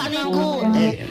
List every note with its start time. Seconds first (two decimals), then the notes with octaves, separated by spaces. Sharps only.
0.23 F#3
0.61 A3